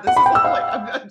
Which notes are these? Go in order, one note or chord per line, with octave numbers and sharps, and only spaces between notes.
F#5
B5
G5
E6
F5